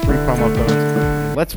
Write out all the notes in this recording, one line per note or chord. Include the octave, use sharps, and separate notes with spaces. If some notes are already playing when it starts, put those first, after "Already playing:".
Already playing: E4
D3
A3
D3
D3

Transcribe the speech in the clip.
free promo codes, and let's